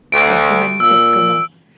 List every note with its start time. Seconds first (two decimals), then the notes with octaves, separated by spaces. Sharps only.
0.12 D2 D7
0.80 A#2 E6